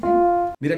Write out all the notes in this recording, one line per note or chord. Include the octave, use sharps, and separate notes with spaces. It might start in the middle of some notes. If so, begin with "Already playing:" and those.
F4